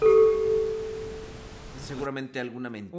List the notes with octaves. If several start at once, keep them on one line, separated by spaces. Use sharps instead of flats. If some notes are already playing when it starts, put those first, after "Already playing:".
G4 A4